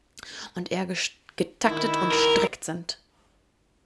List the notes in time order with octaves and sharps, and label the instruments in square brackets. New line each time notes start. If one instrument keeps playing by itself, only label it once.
[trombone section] D#3 E4
[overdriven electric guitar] A#4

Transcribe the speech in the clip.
und eher getaktet und strikt sind.